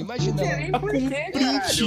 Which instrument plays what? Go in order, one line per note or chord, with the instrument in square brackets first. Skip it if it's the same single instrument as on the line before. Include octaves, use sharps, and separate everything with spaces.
[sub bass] A1 [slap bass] D3 D#3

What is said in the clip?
Imagina Não ela. print. caralho.